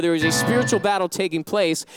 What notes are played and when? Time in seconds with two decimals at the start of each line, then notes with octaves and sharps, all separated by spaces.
0.22 A2 C3 A3 B3 C#4 E4 A6